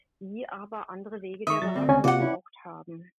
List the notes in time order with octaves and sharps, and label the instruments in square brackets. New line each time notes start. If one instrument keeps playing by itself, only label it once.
[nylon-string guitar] D#3 [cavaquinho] E5 [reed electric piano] C#6 D#6
[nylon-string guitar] F#3 [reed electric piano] A6
[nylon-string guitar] D2 C4
[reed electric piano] C#2 C#4 G#5
[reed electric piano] C3 A#3 F4 [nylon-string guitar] F#4 [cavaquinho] F#5 D6
[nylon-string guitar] C#4 E4